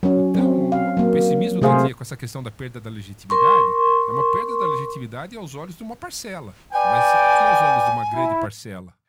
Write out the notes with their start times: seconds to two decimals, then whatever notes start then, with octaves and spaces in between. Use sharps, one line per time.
0.03 F#3 C#4
0.35 F#3 C4
0.72 F5
0.97 F#3 A#3
1.62 C3 A3 G#4 C5 F5
3.30 A#4 C6 C#6
6.73 B4 D5 G5 G#5
8.13 E4